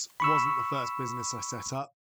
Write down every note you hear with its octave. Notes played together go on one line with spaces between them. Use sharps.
B5 C#6 E6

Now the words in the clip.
wasn't the first business I set up.